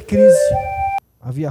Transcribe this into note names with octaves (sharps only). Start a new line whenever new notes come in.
C5
D5
G5